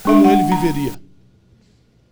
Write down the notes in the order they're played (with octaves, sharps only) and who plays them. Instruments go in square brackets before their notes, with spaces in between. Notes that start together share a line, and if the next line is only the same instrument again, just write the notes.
[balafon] G#3 D4 E5
F#5
A#5